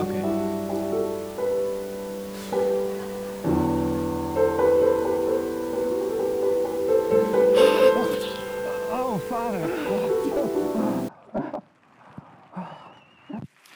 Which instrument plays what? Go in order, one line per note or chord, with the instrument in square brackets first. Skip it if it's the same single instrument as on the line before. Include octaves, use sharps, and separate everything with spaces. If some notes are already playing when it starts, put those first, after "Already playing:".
Already playing: [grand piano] G2 F#3 D4 F#4
E4 G4
E4 G4
F#4 A4
G4 B4
G4 B4
E2 D3 F#3
A4 C5
G4 B4
A4 C5
G4 B4
A4 C5
G4 B4
F#4
G4
A4
G4 B4
G4 B4
G4 B4
A4 C5
A2 G3 A4 C5
G4 B4
A4 C5
A4 C5
G4 B4
F#4 A4
E4 G4
D4 F#4
B2 G3 C4 E4